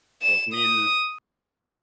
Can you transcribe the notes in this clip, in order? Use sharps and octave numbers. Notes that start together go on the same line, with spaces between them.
E7
D#6